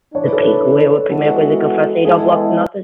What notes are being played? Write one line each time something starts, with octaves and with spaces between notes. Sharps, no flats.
E3 B3 D4 C#5
B4
A4
B4
E3 G#3 B3 F#4 A4
E3 G#3 B3 E4 G#4 A4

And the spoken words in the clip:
de, perigo, eu a primeira coisa que eu faço é ir ao bloco de notas